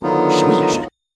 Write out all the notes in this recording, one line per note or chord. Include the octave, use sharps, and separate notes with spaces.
D3 D#3 F#3 B3 D#4 F4